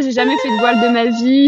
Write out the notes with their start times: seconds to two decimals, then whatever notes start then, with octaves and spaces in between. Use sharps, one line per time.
0.18 A4
0.28 A#5
0.38 C5
0.48 A#5
0.59 F5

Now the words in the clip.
J'ai jamais fait de voile de ma vie.